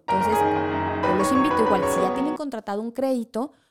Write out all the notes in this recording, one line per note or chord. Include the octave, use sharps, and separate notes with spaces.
F#1 A#4 A#5
A#4 A#5
F#1
G#4 G#5
D#3
F#1
F#2
D#3
D#2 B4 B5
D#2 C#5 C#6
F#3 C#5 C#6
D#2 B4 B5
C#3 B4 B5
F#3 C#5 C#6
B3
F#3